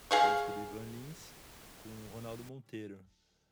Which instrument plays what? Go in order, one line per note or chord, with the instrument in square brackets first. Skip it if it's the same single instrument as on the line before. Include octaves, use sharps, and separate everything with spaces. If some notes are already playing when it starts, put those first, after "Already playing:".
[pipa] G#4 F5 C#6